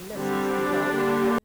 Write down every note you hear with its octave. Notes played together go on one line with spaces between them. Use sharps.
D3 G3 C4
D4
D3 G3 A#3